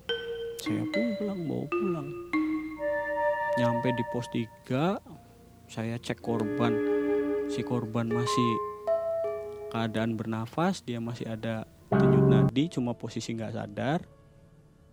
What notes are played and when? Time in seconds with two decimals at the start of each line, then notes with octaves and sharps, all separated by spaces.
0.09 A#4
0.66 D#4
0.94 D5
1.72 F4
2.33 D#4
2.77 D5 A#5
6.26 D4 G#4
8.11 G#4
8.27 C6
8.87 E5
9.24 G#4
11.92 C#2 F#3 G#3 G4